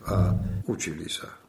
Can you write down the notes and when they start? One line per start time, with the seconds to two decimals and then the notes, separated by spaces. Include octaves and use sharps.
0.07 G2
0.13 F3
0.18 D3
0.23 G#2
0.29 G3